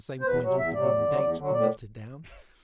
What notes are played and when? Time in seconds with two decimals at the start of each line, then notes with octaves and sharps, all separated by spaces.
0.21 C5
0.26 E2 B4
0.42 C3 F#3
0.58 E2 E5
0.74 C3 F#3 D5
0.90 E2
1.06 D3 F#3
1.22 E2
1.37 D3 F#3
1.54 A2 D5